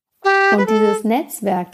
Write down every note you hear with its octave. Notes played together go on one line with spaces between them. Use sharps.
G4
B4
A4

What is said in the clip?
Und dieses Netzwerk,